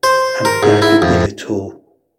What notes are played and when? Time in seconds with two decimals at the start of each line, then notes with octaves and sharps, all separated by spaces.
0.03 C5
0.45 A#4
0.63 G#2
0.82 E4
1.02 F2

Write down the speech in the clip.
هم درد دل تو